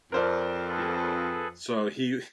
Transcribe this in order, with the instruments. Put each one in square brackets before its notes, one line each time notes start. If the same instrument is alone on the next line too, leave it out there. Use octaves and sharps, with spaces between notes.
[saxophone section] F2 [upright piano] A#4 C5 D5
[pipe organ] G#4 A4 B4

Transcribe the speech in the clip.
yeah. So he.